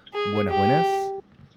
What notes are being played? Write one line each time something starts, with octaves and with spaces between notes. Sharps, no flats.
G#4
G4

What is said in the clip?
Buenas, buenas.